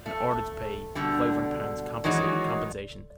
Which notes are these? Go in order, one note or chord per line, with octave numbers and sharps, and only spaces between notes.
A3
B2 D3 G3
D#3 E3 F#3 G#3 D#4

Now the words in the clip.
and ordered to pay £500 compensa- compensation